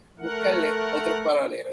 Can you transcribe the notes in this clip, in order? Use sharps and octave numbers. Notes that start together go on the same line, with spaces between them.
A3 A#4 F#5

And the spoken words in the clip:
buscarle otros paralelos.